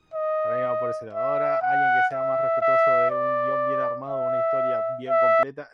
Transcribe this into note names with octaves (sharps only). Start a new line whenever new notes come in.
D#5
E5
F#5
E5
E5
D5
E5
E5